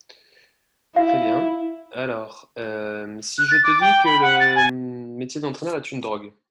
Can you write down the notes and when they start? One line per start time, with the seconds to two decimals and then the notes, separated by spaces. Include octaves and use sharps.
0.96 E4 F5
3.38 F#6
3.51 A6
3.64 D6
3.81 G5
4.05 B5
4.22 F#5
4.40 A6
4.56 G#5